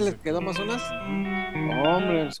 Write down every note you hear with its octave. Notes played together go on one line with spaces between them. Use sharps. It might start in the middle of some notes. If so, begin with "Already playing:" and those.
E3
C5
E5
G3
F#4
D#3
G5
F5
G#3
F#5